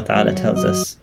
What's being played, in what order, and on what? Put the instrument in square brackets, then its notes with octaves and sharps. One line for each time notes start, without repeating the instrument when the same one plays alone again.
[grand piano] F#3 [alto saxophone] C#5
[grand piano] F#3
[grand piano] F#3 [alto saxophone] D#5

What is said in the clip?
ta'ala tells us,